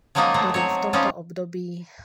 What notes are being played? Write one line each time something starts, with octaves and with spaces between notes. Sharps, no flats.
F3 F#3 G#3 A#3 D#4 F4
F#3 G#3 A3
F#3 C4 C#5
F3 G3 G#3 C#4 D#4 F4